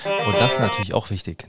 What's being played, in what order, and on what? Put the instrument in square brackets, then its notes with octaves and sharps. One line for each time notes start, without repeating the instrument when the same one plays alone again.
[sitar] G3
A#3
G3
C3
A#3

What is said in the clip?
Und das ist natürlich auch wichtig.